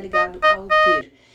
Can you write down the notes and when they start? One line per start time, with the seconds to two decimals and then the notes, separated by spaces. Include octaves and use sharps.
0.14 D#5
0.43 D#5
0.71 D#5